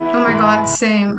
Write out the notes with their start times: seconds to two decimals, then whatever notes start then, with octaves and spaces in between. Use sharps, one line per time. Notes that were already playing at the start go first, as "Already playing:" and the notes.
Already playing: E3 G#3 B3 E4
0.27 G#2 E3 G#3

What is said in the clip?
Oh my God, same.